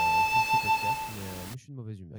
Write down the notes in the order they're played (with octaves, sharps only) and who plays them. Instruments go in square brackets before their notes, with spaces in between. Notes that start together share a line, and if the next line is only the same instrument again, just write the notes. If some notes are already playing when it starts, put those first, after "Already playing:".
Already playing: [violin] A5